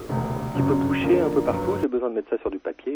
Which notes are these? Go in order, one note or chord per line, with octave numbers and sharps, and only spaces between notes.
E1 D2 C3
G1 F#2 C#3 F#3
F2 D3 F3 A#3 D4
G2 D3 F#3